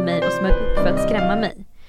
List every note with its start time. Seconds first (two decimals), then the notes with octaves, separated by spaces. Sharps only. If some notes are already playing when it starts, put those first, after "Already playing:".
Already playing: C3 F3 D5
0.12 D5
0.22 C5
0.49 B4
0.77 C3 D#3 G3 D5
0.97 D#5
1.18 F5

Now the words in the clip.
mig och smög upp för att skrämma mig.